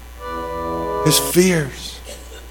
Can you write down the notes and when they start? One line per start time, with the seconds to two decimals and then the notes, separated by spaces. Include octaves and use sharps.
0.19 E2 B4 D5
0.44 E2
0.68 G#3
0.93 C#3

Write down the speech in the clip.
His fears.